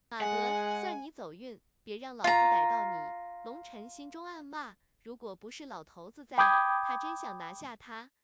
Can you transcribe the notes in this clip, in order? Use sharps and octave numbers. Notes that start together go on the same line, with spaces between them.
G#3 G#4 F#5 G#5
F4 A#5
G5 B5 D6 D#6 G6 G#6